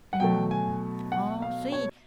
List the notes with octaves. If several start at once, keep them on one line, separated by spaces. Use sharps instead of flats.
F#5
B2 F#3 A3 G5
G#5
F#5
F5
C#5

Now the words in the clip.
嗯嗯，哦，所以